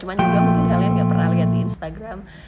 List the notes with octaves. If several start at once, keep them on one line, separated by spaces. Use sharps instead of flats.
A#2 F3 A3 G5